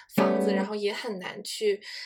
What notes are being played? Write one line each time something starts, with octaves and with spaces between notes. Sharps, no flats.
G3 A3 B3 C#4